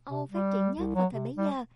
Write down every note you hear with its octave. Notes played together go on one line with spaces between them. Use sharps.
C3
G3
C2
F#3
C3
G3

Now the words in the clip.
Âu phát triển nhất vào thời bấy giờ.